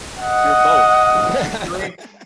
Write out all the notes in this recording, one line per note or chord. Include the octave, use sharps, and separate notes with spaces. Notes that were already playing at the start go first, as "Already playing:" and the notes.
D#5 F#5